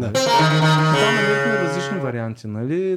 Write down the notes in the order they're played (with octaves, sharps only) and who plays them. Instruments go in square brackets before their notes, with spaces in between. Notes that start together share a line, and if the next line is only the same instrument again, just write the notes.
[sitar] C4
A#3
C#3
D#3
D#3
D#3
D#3
C#3